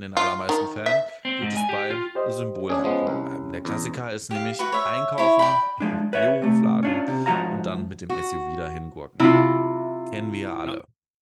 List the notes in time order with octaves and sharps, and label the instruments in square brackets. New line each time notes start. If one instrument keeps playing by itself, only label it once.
[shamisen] F4
D#3
E5
[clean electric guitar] C4
G#2
G#5
G4
F4
[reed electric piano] G4 C5 D#5
[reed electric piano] C#4 [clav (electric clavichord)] D4 G#4
[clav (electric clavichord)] F3 G#3 B3
C2
E2
[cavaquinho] G4 F5
F#4 B4
C#5 E5
E4 C#5
D5 G5 B5
[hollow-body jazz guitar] F3 G#3 D4
B4 C#5 E5
C3 A3
C#4 D4 F4
C3
G#2 F3 D#4 F#4 F5 A#5
[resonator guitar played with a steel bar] F#4
[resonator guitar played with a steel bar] C3 [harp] E4 F4